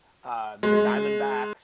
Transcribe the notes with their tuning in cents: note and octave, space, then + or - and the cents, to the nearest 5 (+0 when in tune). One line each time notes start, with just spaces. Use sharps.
G#3 +15